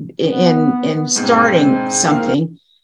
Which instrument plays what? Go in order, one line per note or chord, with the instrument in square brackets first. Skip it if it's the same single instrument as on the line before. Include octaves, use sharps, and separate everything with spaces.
[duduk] B3
[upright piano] E1 G#2 [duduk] C4
[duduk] C4
[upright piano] D#3 A#3 F5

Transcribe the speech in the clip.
in, in starting something,